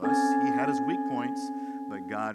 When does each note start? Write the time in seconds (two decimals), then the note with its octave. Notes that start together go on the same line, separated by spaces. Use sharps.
0.02 C4 C#4 A4 G#5 G#6 A6